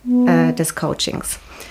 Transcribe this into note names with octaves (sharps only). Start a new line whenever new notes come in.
B3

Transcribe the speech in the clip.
äh, des Coachings.